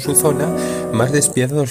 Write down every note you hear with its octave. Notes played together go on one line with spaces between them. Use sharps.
F2 D3 F3 F#4
B3
D4
B3
D#4
D4
G#2 D#3 F#3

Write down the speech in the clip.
su zona, más despiadados